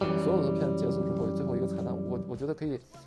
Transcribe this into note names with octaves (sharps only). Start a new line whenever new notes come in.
F#2 A2 E3 F#3 G3